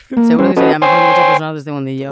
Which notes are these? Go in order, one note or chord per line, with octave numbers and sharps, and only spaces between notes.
A#3
G3 C#4 C5
C#4 F#4 A4 B4 D#5
C5 C#5 G5 G#5 C6